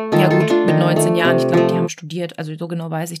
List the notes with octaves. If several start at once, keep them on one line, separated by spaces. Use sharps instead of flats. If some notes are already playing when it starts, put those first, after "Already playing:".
Already playing: A3
D#3 F4 A4
F4 A4
A3
D4 F4
D#3
A3
C3
F3 A3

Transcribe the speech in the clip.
Ja gut, mit 19 Jahren, ich glaube, die haben studiert, also so genau weiß ich